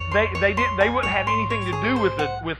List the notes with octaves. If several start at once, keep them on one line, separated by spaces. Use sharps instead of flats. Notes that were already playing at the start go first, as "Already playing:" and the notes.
Already playing: F2 C#5
C6
C#5
C6
G#5
G#2 C#5
C6
C#5
G#4
C5
F#5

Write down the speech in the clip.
they, they, didn't, they wouldn't have anything to do with the, with